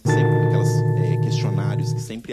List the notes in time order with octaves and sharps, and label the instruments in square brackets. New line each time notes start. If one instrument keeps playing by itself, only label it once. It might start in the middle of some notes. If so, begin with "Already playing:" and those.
[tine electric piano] A#2 D3 D#3 F#4 A5 A6